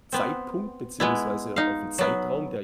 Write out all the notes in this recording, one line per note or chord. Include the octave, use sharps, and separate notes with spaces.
B3 C4
G#3 B3 E4
D#4 F5
F#3 B3